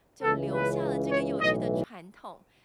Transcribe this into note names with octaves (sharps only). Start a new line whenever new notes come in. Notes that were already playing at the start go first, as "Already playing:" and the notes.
C#2 C#3 E3 A4
B4
C#5
B1 A2 E3 D#5